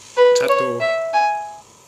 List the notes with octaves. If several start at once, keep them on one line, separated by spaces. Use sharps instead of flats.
B4
C#5
E5
G#5